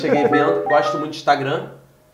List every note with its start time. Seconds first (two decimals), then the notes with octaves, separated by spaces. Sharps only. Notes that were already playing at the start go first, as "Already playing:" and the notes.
0.14 D5 F#5 G#5
0.31 D4 A#4 F#5 E6 A6
0.48 G#4 B4 D5
0.66 G5 A#6
0.85 D5 D#6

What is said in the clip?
cheguei vendo. Gosto muito de Instagram.